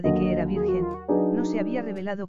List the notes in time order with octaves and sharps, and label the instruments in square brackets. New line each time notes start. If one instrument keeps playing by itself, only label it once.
[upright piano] D#2 D3 F#3 [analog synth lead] D#5
[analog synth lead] G#4
F#4
F4
F#4
[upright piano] F#3 D4 G#4 B4 D5 [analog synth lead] D#4